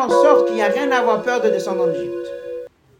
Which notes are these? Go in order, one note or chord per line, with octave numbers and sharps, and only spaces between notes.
F4 B4 C#5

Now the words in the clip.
en sorte qu'il n'y a rien à avoir peur de descendre en Égypte.